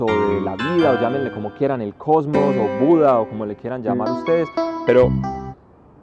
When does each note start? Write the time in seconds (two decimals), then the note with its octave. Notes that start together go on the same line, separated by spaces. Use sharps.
0.08 F#2 A#4 C6 D6 F6 A#6
0.28 F#2 C#6
0.59 C5 G#5 E6 F#6 A6
0.79 G#2 B3 F5 D6 G6
2.33 G3 C4
3.88 B2
4.06 E4
4.27 C#6
4.57 E4
4.87 B5
5.03 C2
5.24 G4